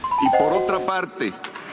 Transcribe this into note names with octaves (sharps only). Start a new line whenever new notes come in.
C6
B5
A5
G5
C5 D#5 F#5
F#4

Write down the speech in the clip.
Y por otra parte,